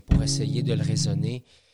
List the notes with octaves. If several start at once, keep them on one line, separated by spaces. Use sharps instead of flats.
C#3 E3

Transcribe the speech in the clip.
pour essayer de le raisonner.